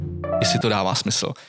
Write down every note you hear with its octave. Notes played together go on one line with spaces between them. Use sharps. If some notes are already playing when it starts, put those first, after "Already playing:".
Already playing: F2 D3 F3
D5
E5
F5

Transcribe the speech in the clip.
Jestli to dává smysl.